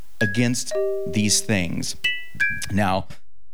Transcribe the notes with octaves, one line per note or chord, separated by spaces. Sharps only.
G#6
G4 D#5
B6 E7 F#7
G6 G#6 D7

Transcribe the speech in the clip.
against these things. Now,